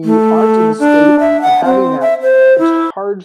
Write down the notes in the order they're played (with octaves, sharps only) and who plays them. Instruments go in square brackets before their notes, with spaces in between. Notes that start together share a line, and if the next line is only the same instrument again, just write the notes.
[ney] A3
D4
E5
F#5
C4
E5
C5
E4